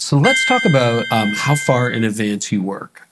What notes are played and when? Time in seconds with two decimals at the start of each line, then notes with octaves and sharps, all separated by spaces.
0.24 G6 C7 G7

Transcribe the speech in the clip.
So let's talk about um, how far in advance you work.